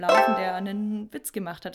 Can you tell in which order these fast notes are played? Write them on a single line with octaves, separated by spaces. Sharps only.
E5 C5 A4 G4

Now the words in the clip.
Laufen, der einen Witz gemacht hat.